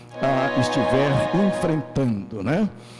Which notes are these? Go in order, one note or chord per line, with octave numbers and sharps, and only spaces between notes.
B3 D#4 F4 C#5 D#5 G#5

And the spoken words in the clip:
ah, estiver enfrentando, né?